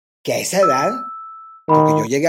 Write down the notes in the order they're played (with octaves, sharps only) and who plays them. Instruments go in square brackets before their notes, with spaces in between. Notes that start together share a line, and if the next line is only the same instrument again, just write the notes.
[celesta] E6
[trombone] D#3 [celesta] B5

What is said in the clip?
que a esa edad, porque yo llegué